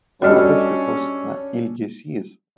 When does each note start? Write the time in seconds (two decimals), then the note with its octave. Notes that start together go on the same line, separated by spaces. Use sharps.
0.22 G3 C#4 D4 F#4 A4 D#5 F6